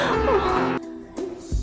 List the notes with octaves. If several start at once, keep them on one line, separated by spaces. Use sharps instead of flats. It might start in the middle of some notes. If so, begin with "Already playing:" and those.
Already playing: E2 C3 F3 A#4
A4
E2 G#4
F#4
C3 F3